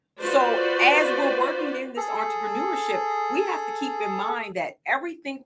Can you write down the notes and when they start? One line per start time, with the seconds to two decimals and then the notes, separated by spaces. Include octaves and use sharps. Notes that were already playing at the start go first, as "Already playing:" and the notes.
0.19 F4 F#4 B4 C5 D5
1.97 G#4 A4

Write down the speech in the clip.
So as we're working in this entrepreneurship, we have to keep in mind that everything